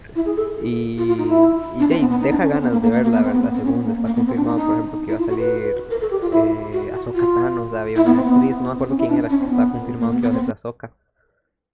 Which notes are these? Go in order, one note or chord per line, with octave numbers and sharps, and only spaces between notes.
E4
G#4
A4
F4
F4
D#4
E4
D4
C4
B3
B3
D#4
D4
C#4
C4
B3
A#3
A#3
A#3
A#3
B3
C4
B3
C4
C#4
B3
A#3
A#3
B3
C4
D4
D#4
D#4
E4
F4
F#4
B4
A#4
A4
G4
F4
E4
F#4
F#4
F4
E4
B3
C4
B3
C4
C#4
E4
D4
C#4
C4
B3
A#3
B3
B3
C4